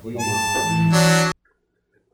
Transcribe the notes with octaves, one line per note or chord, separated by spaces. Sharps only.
A5
E3
F#3 D4